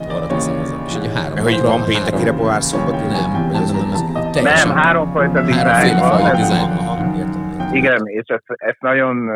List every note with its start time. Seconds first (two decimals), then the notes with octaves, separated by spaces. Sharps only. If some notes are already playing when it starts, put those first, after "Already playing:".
Already playing: D#2 C#3 E3 D#5
0.10 D5
0.30 D#2 C#3 E3 C#5
0.91 G#2 E3
1.52 G#2 E3 C5
2.12 D#2 C#3 E3
2.73 D#2 C#3 E3 C#5
2.94 G5
3.14 G#5
3.34 E2 C3 E3 G5
3.55 A5
3.74 A#5
3.95 E2 C3 E3 A5
4.15 D#5
4.35 D5
4.55 E2 C#3 F3 C#5
5.17 E2 C#3 F3
5.37 E5
5.57 F5
5.77 F#2 D3 F3 F#5
5.89 F#5
5.98 F5
6.18 F5
6.34 G5
6.38 F#2 D3 F3 F#5
6.99 F#2 D#3
7.60 F#2 D#3 G5